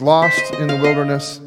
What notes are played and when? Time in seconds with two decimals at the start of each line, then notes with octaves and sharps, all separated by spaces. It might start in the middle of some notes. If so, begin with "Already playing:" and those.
0.22 C5 B6
0.37 D#5
0.53 D#5
0.69 F5
0.84 D#5 C7